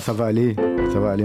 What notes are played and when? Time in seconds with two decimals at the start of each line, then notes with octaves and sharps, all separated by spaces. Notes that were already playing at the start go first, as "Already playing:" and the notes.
0.57 C4 F4 A4
0.78 G1 D#3 B4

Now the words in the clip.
ça va aller. Ça va aller.